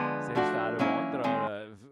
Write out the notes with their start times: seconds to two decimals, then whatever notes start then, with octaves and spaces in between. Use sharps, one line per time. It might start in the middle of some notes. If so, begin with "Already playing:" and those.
Already playing: D3 F3 G#3 B3
0.35 F3 A3 D4 F#4
0.79 F#3 A#3 C#4 E4
1.24 D#3 G#3 C4